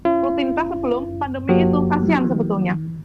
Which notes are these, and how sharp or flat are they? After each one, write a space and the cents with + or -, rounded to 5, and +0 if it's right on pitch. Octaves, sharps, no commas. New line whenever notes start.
C#4 +0 F4 -45
F#3 -40 A#3 +5 G4 -35